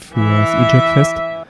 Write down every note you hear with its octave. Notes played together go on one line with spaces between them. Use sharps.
E3 E5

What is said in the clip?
fürs E-Jack Fest.